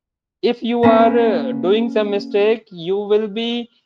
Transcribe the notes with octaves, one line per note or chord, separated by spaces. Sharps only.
A#3 B3 C#4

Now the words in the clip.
if you are uh, doing some mistake you will be